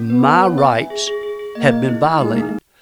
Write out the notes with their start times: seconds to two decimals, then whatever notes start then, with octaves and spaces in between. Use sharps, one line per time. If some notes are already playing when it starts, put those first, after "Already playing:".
Already playing: C#4
0.10 B3 B4
0.26 C#5
0.42 C#5
0.58 E5
0.75 G#5
0.90 G#4
1.07 G#4
1.23 G#4
1.39 G#4
1.55 A#3 D#5
1.71 D#5
1.88 E4
2.04 D#5
2.20 G#3 D#4
2.30 A#3
2.36 G#3 D#4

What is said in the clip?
my rights have been violated.